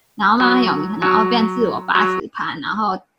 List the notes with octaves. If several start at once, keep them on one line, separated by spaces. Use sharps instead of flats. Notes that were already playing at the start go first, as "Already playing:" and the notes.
F#3
F#3
F#3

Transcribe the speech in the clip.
然后慢慢有名，可能哦变自我八十趴，然后。